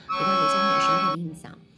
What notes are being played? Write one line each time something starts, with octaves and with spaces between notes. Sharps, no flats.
C#4 C#6 E6